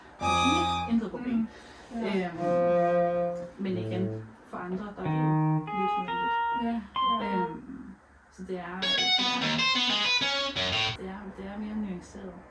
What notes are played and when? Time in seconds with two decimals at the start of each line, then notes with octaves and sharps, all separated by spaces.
0.21 F2 G#5 D6 D#6
2.37 F3
3.69 A2
5.06 D#3
5.67 G#4
6.08 A#4
6.96 C6
7.21 A#4
8.83 C#5
8.98 F#5
9.19 B3
9.41 D#2
9.59 C5
9.75 B3
9.90 G#3
10.04 B4
10.22 C#4
10.56 F#2
10.73 A2